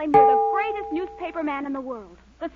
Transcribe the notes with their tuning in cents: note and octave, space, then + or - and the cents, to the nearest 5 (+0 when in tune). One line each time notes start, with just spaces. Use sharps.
A4 +0 G#5 -45